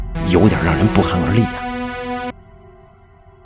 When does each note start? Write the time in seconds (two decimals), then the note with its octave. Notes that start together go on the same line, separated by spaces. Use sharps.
0.15 E3
0.43 F#3
1.01 B3